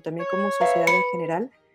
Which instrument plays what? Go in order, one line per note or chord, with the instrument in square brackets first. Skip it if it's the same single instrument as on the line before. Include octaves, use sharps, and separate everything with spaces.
[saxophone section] C#5
[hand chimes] B4 [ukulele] E5 F5 A#5
[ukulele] B5 [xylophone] C#7